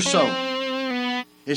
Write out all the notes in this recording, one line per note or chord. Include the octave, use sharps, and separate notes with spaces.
C#4
C4
B3